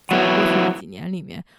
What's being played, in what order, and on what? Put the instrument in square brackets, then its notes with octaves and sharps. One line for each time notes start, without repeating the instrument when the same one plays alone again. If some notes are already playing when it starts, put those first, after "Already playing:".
[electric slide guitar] F#3 B3 E4